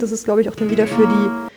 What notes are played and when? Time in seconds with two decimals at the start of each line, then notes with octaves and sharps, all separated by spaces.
0.58 G#3
0.69 E4
0.80 C#5
0.91 A#3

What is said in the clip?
Das ist, glaube ich, auch dann wieder für die,